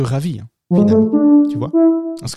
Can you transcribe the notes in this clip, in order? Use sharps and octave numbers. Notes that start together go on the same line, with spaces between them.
F3
G#3
A3
D4
E4